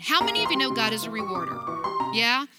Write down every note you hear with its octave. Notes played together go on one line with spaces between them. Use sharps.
A#3 A#5
E3
C6
G3
C3
A#3
E3
G3 C#6
C3 D6
A#3 D6
E3 C#6
G3 C6
C3 A#5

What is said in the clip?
How many of you know God is a rewarder? Yeah?